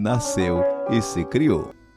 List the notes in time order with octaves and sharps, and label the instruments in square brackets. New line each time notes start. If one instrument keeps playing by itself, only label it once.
[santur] D4
C#4
B3
C#4
G4
C#5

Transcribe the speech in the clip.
nasceu e se criou.